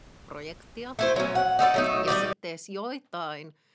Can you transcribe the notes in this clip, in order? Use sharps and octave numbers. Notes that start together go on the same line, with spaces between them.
A3 E4 C5
F#3 C#4
F#5
D#4 A4 C5 D5
F#3 A3 D#4
G3 G#3 D#4 D5